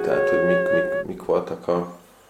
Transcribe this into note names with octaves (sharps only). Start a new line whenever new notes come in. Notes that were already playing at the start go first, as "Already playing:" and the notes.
Already playing: F#4 G#4
C#5